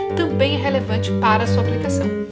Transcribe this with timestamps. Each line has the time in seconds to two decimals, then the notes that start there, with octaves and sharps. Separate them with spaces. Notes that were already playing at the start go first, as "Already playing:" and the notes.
Already playing: G4 A4
0.10 G2
0.30 G2
0.48 G2
0.67 G2
0.88 G2
1.07 G3
1.27 G2
1.45 G2
1.65 D#3
1.83 F#2
2.03 G#3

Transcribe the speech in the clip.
também é relevante para a sua aplicação.